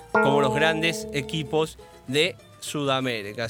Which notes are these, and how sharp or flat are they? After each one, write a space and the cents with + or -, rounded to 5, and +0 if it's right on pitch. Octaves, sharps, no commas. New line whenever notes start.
A3 -35 A#4 +0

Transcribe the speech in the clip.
como los grandes equipos de Sudamérica.